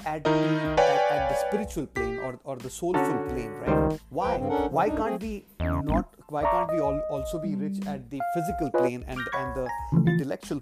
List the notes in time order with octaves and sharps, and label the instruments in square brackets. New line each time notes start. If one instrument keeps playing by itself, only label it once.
[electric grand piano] D#3 D#4 E4 A#4 D#5
B4 C#5 D5 F5 G5 G#5
G4 B6
[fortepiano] D3 C#4 F#4 [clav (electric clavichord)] A4 A5 A#5
[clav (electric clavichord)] C#2 G3 C5 [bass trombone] D#3
[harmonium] F3 B4 G5
G2 C#3 C4
C#4 D4 A4 A#4 F#5
C#3 F3
F#2 D4 D#4
A3 C4 G#4
[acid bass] E2 [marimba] C#4 D#5
[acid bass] A1 [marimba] G3 B3 D4
[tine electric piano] D5 E5 A5 A#5 C#6 D6
D#5
G3
F5
F4 B4 C#5 D#5 G#5
[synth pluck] D6 F6 G6 A#6
C#5 F#5 B5 C#6 G#6
G#5 A#5
C#3 E3 F3 A3
E3 F4 A6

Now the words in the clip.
at the at, at the spiritual plane or, or the soulful plane right why why can't we not why can't we all also be rich at the physical plane and and the intellectual